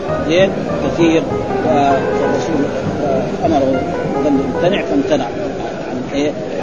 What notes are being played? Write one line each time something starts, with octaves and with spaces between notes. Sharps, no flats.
D#2 D#5
D#3 G3 C4
D#2 D5
C5
D#3 G3 C4 B4
C2 G#4
G4
B2 G#3 D4
G#4
C2 C5
B4
G#4
B2 G#3 D4 B4
G1
G2 D#3
G1
G2 D#3
F2 F5
B4
D#3 G3 C4
G#4
F2 G#4
B4
D#3 G3 C4